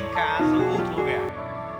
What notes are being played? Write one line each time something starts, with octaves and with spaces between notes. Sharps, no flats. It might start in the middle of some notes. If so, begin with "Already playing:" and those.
Already playing: E4
D#4 F4
F#4 G#4
G#4
F4 G4
F#4 G#4